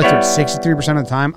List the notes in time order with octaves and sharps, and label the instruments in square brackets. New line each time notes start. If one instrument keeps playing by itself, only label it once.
[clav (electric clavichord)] G3 B3 E4 C#5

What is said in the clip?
He threw it 63% of the time.